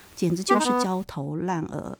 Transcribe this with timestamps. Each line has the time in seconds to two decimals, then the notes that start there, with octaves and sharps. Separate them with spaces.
0.49 G4
0.54 G#3
0.59 D#4
0.65 B3